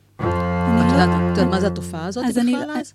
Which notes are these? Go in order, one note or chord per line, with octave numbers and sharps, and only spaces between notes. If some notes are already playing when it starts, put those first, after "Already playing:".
F2 F3